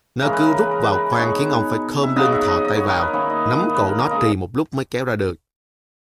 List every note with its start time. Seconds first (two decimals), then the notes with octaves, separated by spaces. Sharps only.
0.22 C#3 E3 G#3 A#4
0.33 B4
0.46 A#4
0.58 B4
0.71 A#4
0.83 B4
0.95 A#4
1.12 C#5
1.18 B2 G#3 D#4 B4
2.03 E5
2.16 C#3 F#3 B3 D#4 D#5
2.32 E5
2.49 D#5
2.65 D#5
2.77 C#5
2.89 A#4
3.01 B4
3.13 D#3 A#3 C#4 E4 B4
3.30 D#5
3.45 D#5
3.62 B4
3.75 B4
3.86 A#4
3.99 A#4
4.11 C#3 G#3 D#4 D#5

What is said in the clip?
nó cứ rút vào khoang khiến ông phải khom lưng thò tay vào, nắm cổ nó trì một lúc mới kéo ra được.